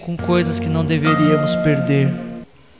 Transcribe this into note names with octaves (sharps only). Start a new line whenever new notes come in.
F#2 A#3
F3 D#5 F5